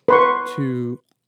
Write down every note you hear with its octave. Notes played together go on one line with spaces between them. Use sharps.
B4 C6 C#6